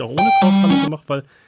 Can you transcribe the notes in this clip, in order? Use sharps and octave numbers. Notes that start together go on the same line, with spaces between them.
G5
G3
C#4